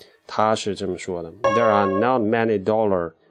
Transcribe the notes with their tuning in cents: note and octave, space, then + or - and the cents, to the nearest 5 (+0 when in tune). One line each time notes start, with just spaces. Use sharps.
C#5 -30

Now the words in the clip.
他是这么说的：There are not many dollar